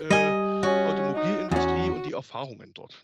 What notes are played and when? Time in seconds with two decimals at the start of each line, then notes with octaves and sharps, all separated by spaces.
0.10 G3 D#5 G#5
0.63 C#4 F#4
1.15 D#4
1.51 E2 C#4 F#4